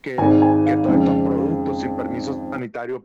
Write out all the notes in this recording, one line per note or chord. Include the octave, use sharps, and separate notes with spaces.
G#1 G#2 G#3 G#5
G#5
F5
F2 C#3 G#3